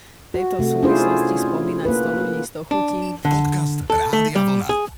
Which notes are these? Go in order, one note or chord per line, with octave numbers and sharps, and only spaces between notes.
F#4
C3 A3
C#4 D4 E4 F4 G#4 C5
A#3 B4
D4
D3
A4
A3
G3
G#4